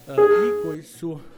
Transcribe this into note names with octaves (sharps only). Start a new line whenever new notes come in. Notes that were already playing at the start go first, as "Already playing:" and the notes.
G#4